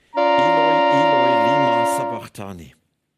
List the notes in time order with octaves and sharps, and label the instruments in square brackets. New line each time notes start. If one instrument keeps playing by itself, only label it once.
[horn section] C#4 F4 D5 A#5